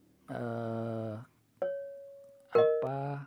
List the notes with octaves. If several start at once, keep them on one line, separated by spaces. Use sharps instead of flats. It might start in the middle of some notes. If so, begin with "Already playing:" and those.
C#5
A#4 D#5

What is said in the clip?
eh, apa